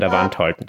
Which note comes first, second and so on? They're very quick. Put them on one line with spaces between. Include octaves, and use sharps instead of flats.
B3 A#4 C4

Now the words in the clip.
der Wand halten